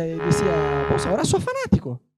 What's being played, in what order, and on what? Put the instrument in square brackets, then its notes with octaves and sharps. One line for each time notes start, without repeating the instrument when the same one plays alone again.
[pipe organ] D2 [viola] G#4